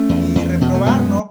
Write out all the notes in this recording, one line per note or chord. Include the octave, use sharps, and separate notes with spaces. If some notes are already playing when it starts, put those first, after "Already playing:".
Already playing: A3 C#4
E2
E2
B2
A3
F#2 G#3 B3